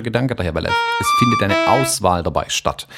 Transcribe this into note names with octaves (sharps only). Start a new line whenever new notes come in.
A#4
D6
E4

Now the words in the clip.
Gedanke daher, weil er, es findet eine Auswahl dabei statt.